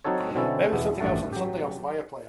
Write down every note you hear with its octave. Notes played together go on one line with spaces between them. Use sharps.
F#3 C4 D#4 F#4 A4 C#5
B2 D3 C4 C#4 E4 A4
E2 B2 B3 E5
A1 G2 A3 F#5 A5
F#3 G4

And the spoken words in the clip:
was. maybe there's something else on Sunday on Viaplay.